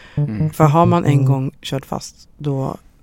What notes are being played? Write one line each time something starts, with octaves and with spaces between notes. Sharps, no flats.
D3
D#3
D3
A#2
C3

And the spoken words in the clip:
Mm. För har man en gång kört fast då